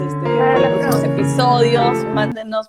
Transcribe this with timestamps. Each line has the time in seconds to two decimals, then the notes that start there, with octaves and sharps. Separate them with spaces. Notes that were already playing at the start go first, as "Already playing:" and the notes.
Already playing: D3 C#4
0.25 A#3
0.56 E3 C#5
0.88 C#3
1.19 C#3
1.50 A3
1.75 G4
1.81 F3 A4
2.13 C#3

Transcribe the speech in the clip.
este, Para los próximos próxima. episodios, mándenos